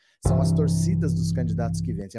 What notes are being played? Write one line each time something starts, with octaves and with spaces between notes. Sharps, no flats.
A#1 G2 C3 E3